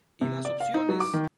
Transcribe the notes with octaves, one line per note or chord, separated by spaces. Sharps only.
C3
D5
F5
D#4
F#3
D6
D#3